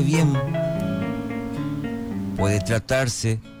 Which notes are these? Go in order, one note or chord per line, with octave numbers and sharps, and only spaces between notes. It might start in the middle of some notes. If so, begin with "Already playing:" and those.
Already playing: E3
A#4
C#3
C#5
E3
E5
G2
A#3
A#3
D3
A#3
G2
F#2 E5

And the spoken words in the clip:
bien? Puede tratarse